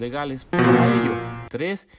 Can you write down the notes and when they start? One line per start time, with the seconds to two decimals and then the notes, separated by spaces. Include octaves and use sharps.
0.53 F3
0.58 B2
0.64 A#2